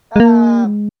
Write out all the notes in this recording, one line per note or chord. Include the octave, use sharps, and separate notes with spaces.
G#3
A#3
G#3